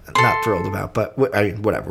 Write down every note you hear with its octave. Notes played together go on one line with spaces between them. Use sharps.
A4 C6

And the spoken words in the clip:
not thrilled about. But I mean, whatever.